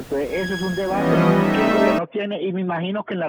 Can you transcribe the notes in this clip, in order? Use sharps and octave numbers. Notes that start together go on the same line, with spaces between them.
G#6
E3 F3 G3 B3 C#4 D#5
G3 A3 D#4 E5